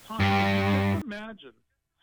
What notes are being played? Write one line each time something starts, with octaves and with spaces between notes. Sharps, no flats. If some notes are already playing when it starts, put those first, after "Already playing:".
G2